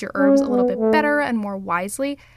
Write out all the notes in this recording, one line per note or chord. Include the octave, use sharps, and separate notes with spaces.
C#4
B3
A3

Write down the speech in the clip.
your herbs a little bit better and more wisely.